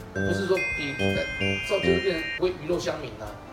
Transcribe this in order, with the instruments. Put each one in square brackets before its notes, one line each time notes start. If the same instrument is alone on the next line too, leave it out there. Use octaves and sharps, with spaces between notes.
[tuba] G2 [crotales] G6
[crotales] C7 D#7
[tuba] G2 [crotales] D#7 G7
[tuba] G2 [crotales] D7 F7
[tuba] F2 [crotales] A#6 D7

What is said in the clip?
那不是说比在造就是变成不会鱼肉乡民啊，